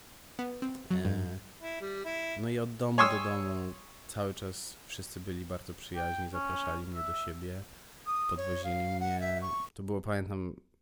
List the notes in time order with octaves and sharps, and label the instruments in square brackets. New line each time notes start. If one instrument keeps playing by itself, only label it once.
[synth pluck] B3
C4
F#3
G2
[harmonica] E4
G3
E4
[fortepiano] C#5 G#5 C6 C#6 D#6 E6
[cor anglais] G5
C#4
E5
[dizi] D#6
C#5
F5
F#5
E5
C#6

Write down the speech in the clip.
E, no i od domu do domu cały czas wszyscy byli bardzo przyjaźni, zapraszali mnie do siebie, podwozili mnie. To było, pamiętam,